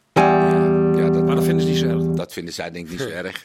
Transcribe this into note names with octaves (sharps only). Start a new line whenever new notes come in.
E2 G3 G#5